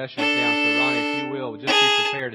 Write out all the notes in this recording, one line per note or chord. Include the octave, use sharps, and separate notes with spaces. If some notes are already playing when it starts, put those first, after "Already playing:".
D4 A4
G#4 A5